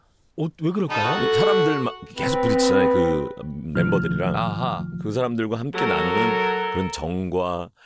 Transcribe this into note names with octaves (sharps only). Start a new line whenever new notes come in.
G3 D#4 F4 A4
F#4 A4
C4 B4
C2 A2 D#3 F3 F6
F#3 A4 A#4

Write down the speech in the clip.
어, 왜 그럴까요? 사람들 막 계속 부딪히잖아요. 그 멤버들이랑 아하. 그 사람들과 함께 나누는 그런 정과